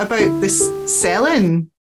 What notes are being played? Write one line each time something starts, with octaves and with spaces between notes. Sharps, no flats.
D2 D3 E4
G4
A4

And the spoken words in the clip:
about this selling